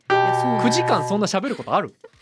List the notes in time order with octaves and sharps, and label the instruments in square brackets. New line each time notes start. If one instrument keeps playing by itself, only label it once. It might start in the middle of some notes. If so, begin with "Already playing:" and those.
[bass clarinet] B2 [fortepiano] G4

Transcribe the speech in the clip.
いやそうなん9時間そんな喋ることある？